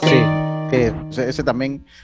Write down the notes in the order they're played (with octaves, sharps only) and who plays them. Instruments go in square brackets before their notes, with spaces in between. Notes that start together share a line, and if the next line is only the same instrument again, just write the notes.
[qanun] D#3 D5